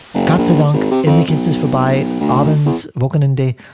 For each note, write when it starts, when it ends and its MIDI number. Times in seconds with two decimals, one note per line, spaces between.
0.14 0.36 30
0.38 0.62 34
0.73 0.88 32
0.91 1.00 48
1.06 1.22 41
1.28 2.15 35
2.20 2.52 38
2.65 2.75 40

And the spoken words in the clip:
Gott sei Dank, endlich ist es vorbei, abends, Wochenende,